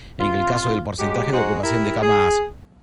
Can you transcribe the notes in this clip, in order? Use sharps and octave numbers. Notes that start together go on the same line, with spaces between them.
C3 F4
F#3 G#3 G4
G#3 D#4 F#4 C5 F#5
E4 G4 A#4
G#4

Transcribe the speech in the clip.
En el caso del porcentaje de ocupación de camas